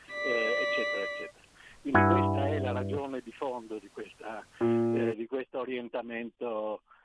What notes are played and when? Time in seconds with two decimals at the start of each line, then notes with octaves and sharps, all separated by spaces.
0.13 D5 B6
1.94 G2 E4 F#5 G#5
4.61 A#2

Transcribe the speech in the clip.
eh, eccetera, eccetera. Quindi questa è la ragione di fondo di, questa, eh, di questo orientamento